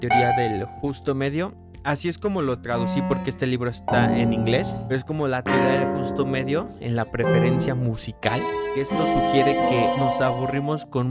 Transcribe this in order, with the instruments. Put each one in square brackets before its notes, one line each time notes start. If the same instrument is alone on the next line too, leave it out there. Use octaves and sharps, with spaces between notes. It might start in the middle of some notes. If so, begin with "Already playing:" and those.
[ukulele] F#5 G5
[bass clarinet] F#3
[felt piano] D#1 A#1 F#5
[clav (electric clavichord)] G2 C#3 F4 A#5
[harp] E3 G#3 [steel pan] G4 C5
[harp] A#1
A3
[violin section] E4 [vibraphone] G#4 [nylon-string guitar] F#5
[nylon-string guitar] D#3 G#3 [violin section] C4 [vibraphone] E4 A#4 [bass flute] F5
[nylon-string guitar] B3 [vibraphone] C#5 A5 B5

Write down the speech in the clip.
teoría del justo medio. Así es como lo traducí porque este libro está en inglés, pero es como la teoría del justo medio en la preferencia musical, que esto sugiere que nos aburrimos con